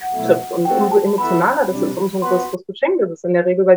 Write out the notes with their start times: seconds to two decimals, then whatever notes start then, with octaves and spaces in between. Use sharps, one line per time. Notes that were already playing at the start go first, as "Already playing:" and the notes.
Already playing: F#5
0.13 B2 F#3 A3 E4
0.65 A3 C4 F#4 A4 G5
0.92 A5
1.18 E3 B3 F#4 A4 E5 B5
1.70 C3 G3 D4
2.22 B3 F#4 B4 C6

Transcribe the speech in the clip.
trifft. Und umso emotionaler das ist, umso ein größeres Geschenk ist es in der Regel, weil